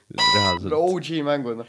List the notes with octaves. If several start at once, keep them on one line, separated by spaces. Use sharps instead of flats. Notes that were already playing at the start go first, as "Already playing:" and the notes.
B5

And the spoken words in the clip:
reaalselt OG mängud noh.